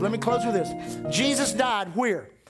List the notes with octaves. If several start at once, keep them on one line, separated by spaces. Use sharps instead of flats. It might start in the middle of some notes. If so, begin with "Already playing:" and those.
Already playing: C#3 A#3
A#3
F3 F5
F3
D#4
A#2
D#3 D#5
D#3 C#5
A#3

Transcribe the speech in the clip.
Let me close with this. Jesus died where?